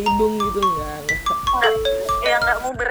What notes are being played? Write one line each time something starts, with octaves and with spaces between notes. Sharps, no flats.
A#5
D6
C#6
B6
D6
C#6
A4
C#5
D6
D#5
F6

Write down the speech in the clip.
hidung gitu enggak enggak. nggak ya nggak muber